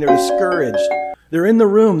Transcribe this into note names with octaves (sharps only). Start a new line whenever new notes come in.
C#4 F#4 C#5 F5
D5
C#5
D5
F#5